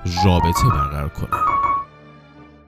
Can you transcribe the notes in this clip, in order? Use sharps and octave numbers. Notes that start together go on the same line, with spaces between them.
G#5
A#5
C#6
D#6
D#6
C#6
C#6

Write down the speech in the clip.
رابطه برقرار کنه